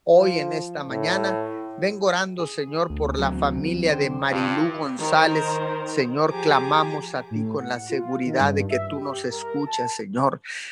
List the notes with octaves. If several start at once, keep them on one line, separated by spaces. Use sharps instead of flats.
F3
A2
G#4
D2
E2 F#3 C4
D3 C5 G5
G2 F4
D#3 A#4 C5
F3 G4 G#4 G#5 A#5 D6
A2
F#5
F4
D#3
G2
E5
G4
A#4
A5